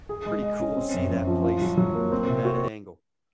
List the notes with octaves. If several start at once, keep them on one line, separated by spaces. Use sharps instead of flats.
G#4
G#3
D#5
C#4
C4
F#2
F#2
F3
F4
F#3
F#3
A#3
C4
C3
F#4